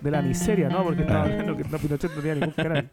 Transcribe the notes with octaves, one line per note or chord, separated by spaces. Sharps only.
F3
F3
F3
D#3
G#3